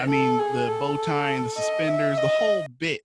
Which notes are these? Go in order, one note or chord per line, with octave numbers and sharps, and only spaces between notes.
A4
G#4
A4
D#5
E5
D#5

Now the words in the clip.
it. I mean the bow tie and the suspenders, the whole bit.